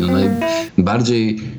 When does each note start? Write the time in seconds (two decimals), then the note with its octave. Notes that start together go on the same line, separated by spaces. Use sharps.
0.08 C4
0.22 A#3
0.41 E4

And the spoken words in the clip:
No najbardziej,